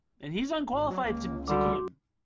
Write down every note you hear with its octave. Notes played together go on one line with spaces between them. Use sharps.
G#1
F#3
C#2 A#3
D3 G3 F#4 C6 D6